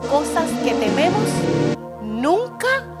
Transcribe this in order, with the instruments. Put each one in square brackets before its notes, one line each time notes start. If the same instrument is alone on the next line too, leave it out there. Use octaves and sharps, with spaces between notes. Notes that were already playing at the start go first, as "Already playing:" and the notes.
Already playing: [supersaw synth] B3 D4 A#4 E5
[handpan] A#3
A#3
C#4
A#3
[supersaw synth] A#2 A#3 D4 F#4 A#4 [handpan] F#3
[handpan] D3
E3
D3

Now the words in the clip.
cosas que tememos nunca